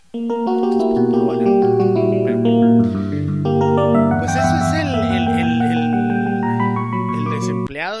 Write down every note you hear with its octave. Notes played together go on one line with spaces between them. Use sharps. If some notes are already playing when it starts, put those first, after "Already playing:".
A#3
A#3 A#4
A#3 F#4
A#3 G4
A#3 E4
B2 F#4
A#3 G4
A#3 G4
G3 G4
A#2 F#4
G3 F#4
G3 E4
G3
A#2
A#3
A#2
G2
G2
D3
G2
A#3 G4
A#3 A#4
A#3 D5
G2 E5
E2 F#5
E2 G5
E5
E2 F#5
E2 E5
E2
A#3 E5
E2 F#5
A#3 G5
A#2 G5
A#2 F#5
A#3 G5
G3 F#5
G3 G5
G3 G5
A#2 A#5
G3 B5
A#2 C#6
F#3 B5
A#2 C#6
A#3 D6
F#3